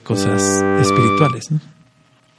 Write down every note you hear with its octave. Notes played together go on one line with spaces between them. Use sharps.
G2 G4
D6